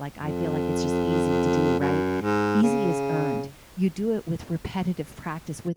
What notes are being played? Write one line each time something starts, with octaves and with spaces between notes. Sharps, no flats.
F2
F#2
G#2
C#3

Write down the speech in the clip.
like I feel like it's just easy to do, right? Easy is earned. You do it with repetitive practice, with